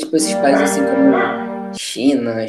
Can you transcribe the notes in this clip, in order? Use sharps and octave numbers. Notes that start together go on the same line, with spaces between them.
G3 A#3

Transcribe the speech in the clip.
tipo, esses países assim como China,